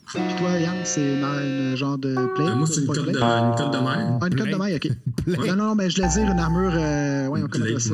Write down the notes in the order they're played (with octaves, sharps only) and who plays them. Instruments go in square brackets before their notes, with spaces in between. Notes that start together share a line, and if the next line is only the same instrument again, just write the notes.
[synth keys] F#3 D#4 F4 [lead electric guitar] C5 F#5
[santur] F#4
[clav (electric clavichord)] A#2
[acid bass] B1 [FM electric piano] G5 A5